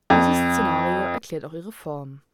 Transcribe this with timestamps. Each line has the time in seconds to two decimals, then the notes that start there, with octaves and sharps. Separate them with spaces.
0.10 F2